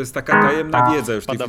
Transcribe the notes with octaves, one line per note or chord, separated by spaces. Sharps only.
D#3 G#3 B3
B2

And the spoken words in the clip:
jest taka tajemna wiedza, już tak